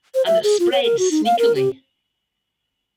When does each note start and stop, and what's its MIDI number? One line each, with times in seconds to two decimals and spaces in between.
0.15 0.22 72
0.26 0.39 76
0.44 0.57 68
0.59 0.71 65
0.72 0.80 73
0.84 0.98 70
0.99 1.09 66
1.11 1.21 63
1.25 1.36 77
1.39 1.52 70
1.56 1.69 67